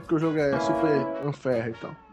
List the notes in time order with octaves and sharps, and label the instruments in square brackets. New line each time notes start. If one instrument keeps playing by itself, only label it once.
[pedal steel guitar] A#3 [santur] C#4 B4 [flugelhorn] E4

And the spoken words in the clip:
porque o jogo é super unfair e tal.